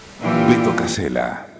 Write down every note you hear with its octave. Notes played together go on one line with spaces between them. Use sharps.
A#2 E3 D4 F4 G4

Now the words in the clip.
Beto Casella.